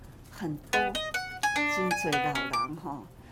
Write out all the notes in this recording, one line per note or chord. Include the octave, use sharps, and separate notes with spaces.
B3
D#5
F#5
G#5
D4
G#5
B3
C#4
D6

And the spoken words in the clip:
很多，真济老人哈，